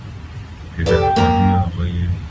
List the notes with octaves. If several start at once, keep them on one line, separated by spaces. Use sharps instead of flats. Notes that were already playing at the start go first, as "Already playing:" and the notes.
G4 A4 B4 D5
G5
A#3 A#4